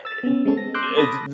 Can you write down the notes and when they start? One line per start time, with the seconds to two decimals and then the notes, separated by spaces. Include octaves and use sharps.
0.05 E6 A6
0.23 B3 C#4
0.45 G#3 C4 C#4 A4
0.57 A#6
0.74 C6 D6 E6 F#6 G6
0.97 A5 B5 D#6 A6 A#6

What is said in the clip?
øh, øh,